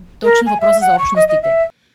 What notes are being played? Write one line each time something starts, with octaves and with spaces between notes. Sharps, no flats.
A#4
G#5
E5
F#5
C#6
D#5
D#5
E5